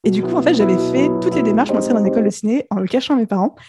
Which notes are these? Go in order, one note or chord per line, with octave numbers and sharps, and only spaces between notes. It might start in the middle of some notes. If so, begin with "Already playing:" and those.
B2
F#3 B3 E4
B2
F#3 B3 E4
B2
F#3 B3 E4
B2
F#3 B3 E4
G#3
C4 D#4 G4 C5
G#3
C4 D#4 G4 C5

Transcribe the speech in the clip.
Et du coup, en fait, j'avais fait toutes les démarches pour m'inscrire dans une école de ciné en le cachant à mes parents.